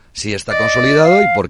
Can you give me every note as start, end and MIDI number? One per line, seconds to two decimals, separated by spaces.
0.51 1.09 74
0.51 0.99 75
1.03 1.36 77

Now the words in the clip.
sí está consolidado? ¿Y por